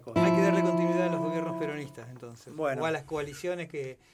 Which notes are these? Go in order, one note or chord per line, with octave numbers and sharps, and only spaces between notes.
F3 E4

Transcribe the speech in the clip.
cosa. Hay que darle continuidad a los gobiernos peronistas entonces, bueno, o a las coaliciones que,